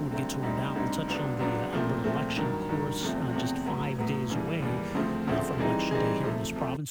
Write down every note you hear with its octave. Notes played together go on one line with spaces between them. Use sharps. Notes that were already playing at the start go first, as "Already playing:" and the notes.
Already playing: G2 D3 F#3 A3 C4
G2 D3 F#3 A3 C4
D2 D3 G3 C4 D#4
D2 D3 G3 C4 D#4
C#2 C#3 F#3 B3 D4
C#2 C#3 F#3 B3 D4
A#2 F3 A3 C4
A#2 F3 A3 C4
G2 D#3 F#3
G2 D#3 F#3
E2 C3 F3 A3 C4
E2 C3 F3 A3 C4
A2 F#3 B3
A2 F#3 B3
D#2 C#3 E3 G3
D#2 C#3 E3 G3
D2 C#3 F3 A3 C4
D2 C#3 F3 A3 C4
E3 G3 C4 D#4 G#4
E3 G3 C4 D#4 G#4
C3 F3 A3
C3 F3 A3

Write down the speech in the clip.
more to get to on that. We'll touch on the uh, Alberta election, of course, uh, just five days away from Election Day here in this province.